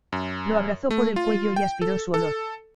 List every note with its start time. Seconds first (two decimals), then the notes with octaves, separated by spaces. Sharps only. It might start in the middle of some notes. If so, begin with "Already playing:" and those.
0.12 F#2
0.90 A3
1.16 F4
1.56 G5
1.82 A4
2.14 A4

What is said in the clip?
Lo abrazó por el cuello y aspiró su olor.